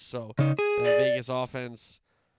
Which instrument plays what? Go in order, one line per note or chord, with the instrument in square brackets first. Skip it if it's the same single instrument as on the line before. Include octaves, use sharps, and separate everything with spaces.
[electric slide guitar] C#3 D#4
G#4
[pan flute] D5